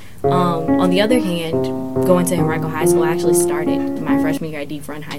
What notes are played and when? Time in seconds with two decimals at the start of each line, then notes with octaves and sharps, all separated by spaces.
0.24 C#3
0.68 C#4
1.10 D#4
1.53 C3
1.96 C3
2.38 D#3
2.81 F3
3.23 F3
3.66 C#4
4.09 C#4